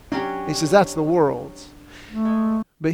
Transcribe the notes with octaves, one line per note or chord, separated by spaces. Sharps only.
F#3 C#4 D4 G4
A3
G#3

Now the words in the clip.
He says, that's the world's. But